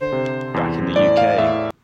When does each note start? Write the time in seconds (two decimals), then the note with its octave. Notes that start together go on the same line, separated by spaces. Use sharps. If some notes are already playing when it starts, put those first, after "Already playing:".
Already playing: D3 C5
0.12 C3
0.54 E2
0.96 A2 D5
1.17 F5
1.38 A2 E5